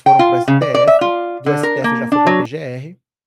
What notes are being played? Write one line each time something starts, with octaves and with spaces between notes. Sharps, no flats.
G5
F4
C#3
D5
D5
E5
F4
D3
A#4
A#3
D4
F#3